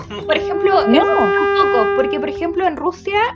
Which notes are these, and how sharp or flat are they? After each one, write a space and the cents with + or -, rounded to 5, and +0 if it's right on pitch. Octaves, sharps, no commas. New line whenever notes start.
G4 +35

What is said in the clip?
Por ejemplo, no. tampoco, porque por ejemplo en Rusia